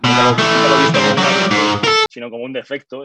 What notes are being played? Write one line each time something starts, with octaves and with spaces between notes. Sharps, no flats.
B2
E3 A3
G#2 C4
F#3 G3
G#2
A4 A#4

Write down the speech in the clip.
Nunca lo, nunca lo he visto como una virtud, sino como un defecto.